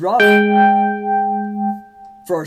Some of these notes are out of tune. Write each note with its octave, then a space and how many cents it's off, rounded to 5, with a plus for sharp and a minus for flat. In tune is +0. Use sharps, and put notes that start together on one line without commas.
G#3 +0 G5 +0